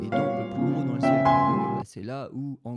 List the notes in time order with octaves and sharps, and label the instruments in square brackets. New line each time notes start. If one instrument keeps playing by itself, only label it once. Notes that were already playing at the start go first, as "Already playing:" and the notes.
Already playing: [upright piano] A#2 G3
A#2 G3 C#5 F5
C#3 F3
C#3 F3 E5 G5
G#5 C6
A#2 G3